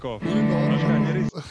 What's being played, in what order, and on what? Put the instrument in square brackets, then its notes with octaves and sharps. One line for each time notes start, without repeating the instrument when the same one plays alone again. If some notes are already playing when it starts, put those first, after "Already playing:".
[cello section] D3 E3 F3 A3